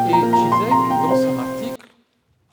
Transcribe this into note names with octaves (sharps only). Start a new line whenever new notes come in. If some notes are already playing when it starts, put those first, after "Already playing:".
Already playing: A#2 G5
F3 A#5
A#3
A#2 A#5
F3 C6
C3 A#5
C3
G5
C3
C3 C5